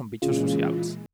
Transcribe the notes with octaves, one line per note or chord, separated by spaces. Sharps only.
A#2 C#3 E3 G#3 F4